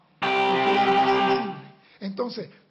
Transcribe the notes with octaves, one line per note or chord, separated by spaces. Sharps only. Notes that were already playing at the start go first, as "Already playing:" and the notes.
C2 G4